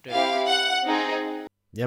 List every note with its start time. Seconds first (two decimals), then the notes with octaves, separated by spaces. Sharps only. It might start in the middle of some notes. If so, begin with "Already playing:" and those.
0.11 C4 E4 G4 F5
0.49 F#5
0.85 C4 D#4 G#4